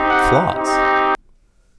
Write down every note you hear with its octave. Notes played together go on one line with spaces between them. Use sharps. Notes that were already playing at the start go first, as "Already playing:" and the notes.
Already playing: C4 D#4 G4
F#5
C4 D#4 G4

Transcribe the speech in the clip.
flaws?